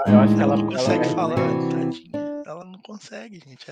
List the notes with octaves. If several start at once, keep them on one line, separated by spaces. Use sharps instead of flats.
D#2 A2 G#3 D4 D#4
E3 B3 D#4 F4 A4
C3 E3 C4 D4 F#4
D4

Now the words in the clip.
Eu, acho que Ela ela, não ela consegue perde falar, tadinha. Ela não consegue, gente.